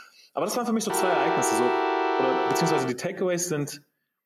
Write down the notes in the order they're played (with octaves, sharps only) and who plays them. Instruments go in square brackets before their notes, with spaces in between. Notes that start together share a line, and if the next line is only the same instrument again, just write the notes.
[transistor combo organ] E4 F#4 G4 A4 A#4